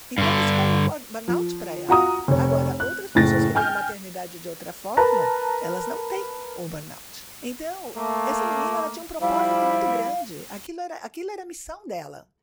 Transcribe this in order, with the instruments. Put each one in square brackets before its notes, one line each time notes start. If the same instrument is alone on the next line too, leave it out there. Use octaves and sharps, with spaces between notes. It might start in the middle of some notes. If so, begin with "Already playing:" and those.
[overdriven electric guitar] G2 D3
[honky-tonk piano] F3
F4 F#4 A#5 D#6
F1 C#5
F#6
F#1 A2 A6 A#6
G5 G#5 F6 G6
[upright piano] A#4 B4 A5 A#5
[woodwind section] A3 A#3
[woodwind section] F3 G3 E4 [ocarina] F5